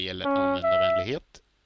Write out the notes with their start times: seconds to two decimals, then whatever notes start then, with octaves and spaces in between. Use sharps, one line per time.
0.25 C#4
0.64 E5